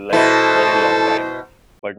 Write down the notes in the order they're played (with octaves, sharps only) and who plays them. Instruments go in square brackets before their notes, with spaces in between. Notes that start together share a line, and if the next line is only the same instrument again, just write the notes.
[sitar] B2 E4 [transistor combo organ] A4 [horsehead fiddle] C5